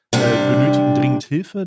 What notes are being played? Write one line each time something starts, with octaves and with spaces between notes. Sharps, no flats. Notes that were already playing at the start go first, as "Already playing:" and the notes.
C3 G3 D4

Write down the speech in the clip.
äh, benötigen dringend Hilfe.